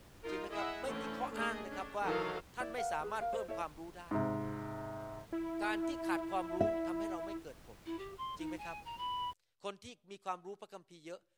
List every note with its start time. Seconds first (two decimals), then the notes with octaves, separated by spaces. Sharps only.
0.23 D#4 F4 A#4
0.51 E4 G#4 D#5 E5 F#5
0.87 D3 E3 A3 C4 C#4
1.34 A3 A#3 D4 G#4 D#5
1.68 C#4 D4
2.02 D#3 E3 F#3 D#4 A4 F5
2.60 E4 D5
2.78 A#4 B4 F5 F#5
3.01 G#4 B4
3.21 A#4 F5
3.33 C5 D#5
3.48 E4 A4 C#5 E5
4.11 G#2 C3
5.32 E4
6.61 E5
7.86 E4
7.98 G4
8.17 C6
8.38 D#4
8.58 G#5
8.85 A#5
8.98 B5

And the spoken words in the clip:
จริงไหมครับ ไม่มีข้ออ้างนะครับว่าท่านไม่สามารถเพิ่มความรู้ได้การที่ขาดความรู้ทำให้เราไม่เกิดผลจริงไหมครับคนที่มีความรู้พระคัมภีร์เยอะ